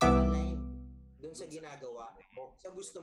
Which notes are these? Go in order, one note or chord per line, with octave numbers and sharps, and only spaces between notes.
C2 E3 B3 E5 D6 E6